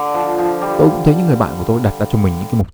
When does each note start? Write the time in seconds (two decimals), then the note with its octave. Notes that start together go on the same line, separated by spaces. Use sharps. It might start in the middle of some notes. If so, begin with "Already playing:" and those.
Already playing: D3
0.14 F3
0.38 F3
0.61 G3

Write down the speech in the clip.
Tôi cũng thấy những người bạn của tôi đặt ra cho mình những cái mục